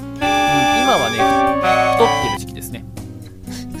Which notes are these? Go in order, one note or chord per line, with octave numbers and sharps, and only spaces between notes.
D4 G5 D6 G#6
G3
C#4 G4 C#5 D5
F#3 D#5 F#5 C#6
D3 G5 B5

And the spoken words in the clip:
うん、今はねふ太ってる時期ですね